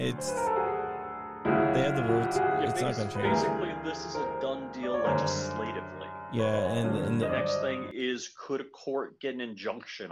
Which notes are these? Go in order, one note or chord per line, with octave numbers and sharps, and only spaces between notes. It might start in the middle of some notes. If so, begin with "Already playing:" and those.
Already playing: D2 D3 F#3
C5
B4
A#4
A4
F#4 G#4
C#2 C#3 F#3 E4 F#4
F4
F#4
G4
F#4 G#4
B4
D2 C3 E3 G3 G#4 A#4
A#4 C5
D5
C#5
F#2 D3 G3 A#4 C5
B4 C#5
G2 D3 F#3
D#5
C5 D5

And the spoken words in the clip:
It's they have the votes. yeah, it's not going to change. basically, this is a done deal legislatively. yeah, and Uh, and the the, next thing is could a court get an injunction